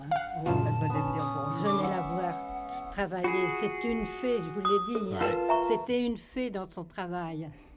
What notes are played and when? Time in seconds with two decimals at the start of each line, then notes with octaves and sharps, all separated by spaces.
0.11 F5 F#5
0.46 F#2 A#2 C#3 G3 F4 A5
0.90 B3 C#4
1.18 D#6
1.65 D6
1.83 G#3 E5 F#5
3.24 F4 F#4 G#4
4.65 D#6
4.95 A4
5.21 F4 A#4 B4 A5
5.49 E5 A#5 C#6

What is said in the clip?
hein. Oh, Elle venait me dire bonjour. je venais la voir travailler. C'est une fée, je vous l'ai dit. hein. C'était une fée dans son travail.